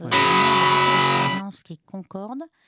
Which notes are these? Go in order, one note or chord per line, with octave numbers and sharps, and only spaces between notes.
C#3 F#3 B5